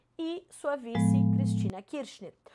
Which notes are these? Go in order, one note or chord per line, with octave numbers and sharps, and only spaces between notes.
A2 F3 G#3 B3